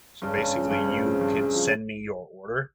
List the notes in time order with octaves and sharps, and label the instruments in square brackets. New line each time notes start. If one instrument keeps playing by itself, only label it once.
[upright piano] G2 [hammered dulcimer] C#3
[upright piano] G2
F3
[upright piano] G2 [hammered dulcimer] C#3
[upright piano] C4
F3
G2
G2
F3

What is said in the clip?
So basically, you can send me your order